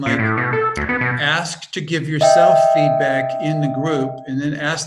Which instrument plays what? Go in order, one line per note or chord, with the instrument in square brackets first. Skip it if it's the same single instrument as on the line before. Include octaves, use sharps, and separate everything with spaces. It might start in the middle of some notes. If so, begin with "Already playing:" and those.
[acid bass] A#2
A2
B2
A4
D2
B3
B2
[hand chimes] D#5 E5 G5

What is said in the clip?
like, ask to give yourself feedback in the group and then ask